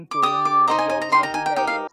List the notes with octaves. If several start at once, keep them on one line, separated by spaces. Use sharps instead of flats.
D6
G4 D5 D#6
D6
D#4 G4 C5 D#5 A#5
G#5
G#5
A#5
D#4 G4 A#4 C6
A#5
G#5
G5
D#4 G4 A#4 G5
F5